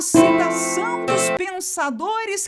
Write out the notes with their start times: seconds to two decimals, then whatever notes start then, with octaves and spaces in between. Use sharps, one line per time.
0.15 F3 A3 C4 E4
1.08 F3 A3 C4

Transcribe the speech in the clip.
citação dos pensadores